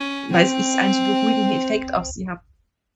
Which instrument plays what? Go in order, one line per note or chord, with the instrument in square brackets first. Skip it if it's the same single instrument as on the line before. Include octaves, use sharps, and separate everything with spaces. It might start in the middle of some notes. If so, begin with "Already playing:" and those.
Already playing: [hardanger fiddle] C#4
C4